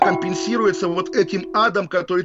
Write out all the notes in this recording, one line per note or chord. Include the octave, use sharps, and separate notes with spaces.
E4 F#4 G5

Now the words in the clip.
компенсируется вот этим адом, который